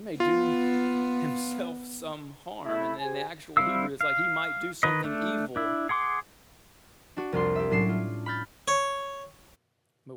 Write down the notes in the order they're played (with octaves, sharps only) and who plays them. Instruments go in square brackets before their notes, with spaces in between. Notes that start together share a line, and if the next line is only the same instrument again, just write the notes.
[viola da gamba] B3 [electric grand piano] F4
[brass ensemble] C#3 A3 E4
G4 G#4 C5 G#5
[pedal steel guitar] G3 C4 E4 F5 E6
F5
D#3 B4 D#5
A3 D4
D4 E4
G#4 F#5 C6 D6
[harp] D4 F#4
C2 F2 D4 C6
G4 E5
A2 F#3 C#4 D4 C7 E7
F4
B5 F6 G6 A6
[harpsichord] C#5